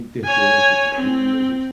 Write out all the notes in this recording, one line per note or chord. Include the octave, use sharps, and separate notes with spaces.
C#5 G#5
C4